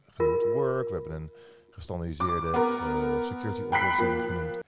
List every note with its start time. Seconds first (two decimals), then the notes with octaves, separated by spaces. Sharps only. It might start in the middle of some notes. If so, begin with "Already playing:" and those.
0.20 F4 A#4
2.20 D6
2.54 B3 A#4
3.72 G5 B5 F#6 B6 C7
3.98 F3 A#3